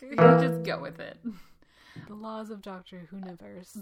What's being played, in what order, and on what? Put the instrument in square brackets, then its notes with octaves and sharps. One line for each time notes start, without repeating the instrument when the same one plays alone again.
[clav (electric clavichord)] E3 A#3